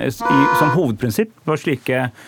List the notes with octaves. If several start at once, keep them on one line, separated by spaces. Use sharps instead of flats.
A#3 F4 B4